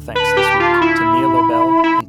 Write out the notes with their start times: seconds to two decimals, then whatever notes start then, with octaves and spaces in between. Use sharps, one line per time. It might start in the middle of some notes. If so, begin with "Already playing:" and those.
0.15 B4 A5 B5
0.37 G4
0.44 A5
0.54 B5
0.60 F4 A5
0.75 C#6
0.79 E4 B5
1.84 E4